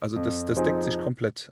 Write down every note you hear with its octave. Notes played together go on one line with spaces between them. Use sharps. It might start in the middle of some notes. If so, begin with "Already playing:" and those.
F2
F3 C4 D#4 G#4